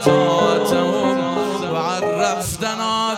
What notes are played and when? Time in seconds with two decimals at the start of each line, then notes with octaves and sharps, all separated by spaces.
0.06 D3 C5
0.38 G#3 B4
0.71 C4 C5
1.03 C4
1.36 G#4
1.69 B3
2.02 G#4 D#5
2.18 F5